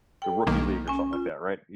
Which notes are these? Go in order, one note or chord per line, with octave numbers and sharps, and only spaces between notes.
A4 G5
B1 D#3 A#3
C#4 G#5
F4